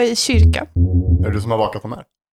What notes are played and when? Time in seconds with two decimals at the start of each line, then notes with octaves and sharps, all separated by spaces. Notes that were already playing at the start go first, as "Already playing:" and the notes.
0.33 E2
0.76 F2
0.84 F#2
0.92 F2
0.99 F#2
1.08 F2
1.19 F#2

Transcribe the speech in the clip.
i kyrkan. Är det du som har bakat de här?